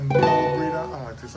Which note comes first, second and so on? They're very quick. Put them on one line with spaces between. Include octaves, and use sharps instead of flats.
G5 B4 F#4 A5 D#5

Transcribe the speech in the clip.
new breed of artists